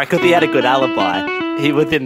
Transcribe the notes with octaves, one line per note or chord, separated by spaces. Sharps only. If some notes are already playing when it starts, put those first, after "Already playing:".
F#4
E4
D4
E4
D4
E4
D4
D4
F#4
E4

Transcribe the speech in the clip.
track. because he had a good alibi. He was in